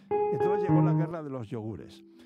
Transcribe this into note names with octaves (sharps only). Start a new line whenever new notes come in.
G#4
G#4
D#3